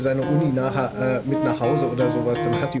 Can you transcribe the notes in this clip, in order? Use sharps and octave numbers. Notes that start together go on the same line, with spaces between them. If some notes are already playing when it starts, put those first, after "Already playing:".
Already playing: D#3
D3 F3
G3
G#3
D#4
D#3 F4
D3 D#4
D#3 F4
F3